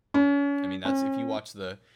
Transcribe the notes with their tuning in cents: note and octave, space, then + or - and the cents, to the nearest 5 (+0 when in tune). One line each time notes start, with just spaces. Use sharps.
C#4 +35
C#4 -40